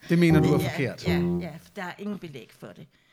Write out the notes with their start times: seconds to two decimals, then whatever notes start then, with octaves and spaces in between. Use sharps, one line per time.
0.30 F2 D#3 F#3
1.06 F2 F3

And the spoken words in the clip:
Det mener du er ja, forkert? Ja, ja, for der er ingen belæg for det.